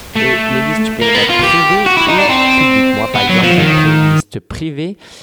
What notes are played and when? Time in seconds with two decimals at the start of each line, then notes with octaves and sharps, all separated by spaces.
0.16 A3
1.02 A#3
1.15 B3
1.30 F4
1.44 G4
1.86 F#4
1.97 E4
2.09 D#4
2.18 D4
2.29 C4
3.15 B3
3.29 F#3
3.43 F3
3.58 D#3